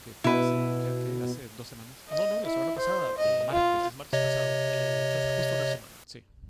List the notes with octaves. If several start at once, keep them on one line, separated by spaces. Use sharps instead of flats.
B2 E4 B4
D#5
E4
C5
D#5
F4
C3 C#5 D#5